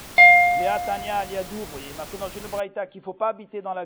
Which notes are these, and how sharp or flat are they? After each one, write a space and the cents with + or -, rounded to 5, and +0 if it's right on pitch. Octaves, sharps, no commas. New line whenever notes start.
F5 +20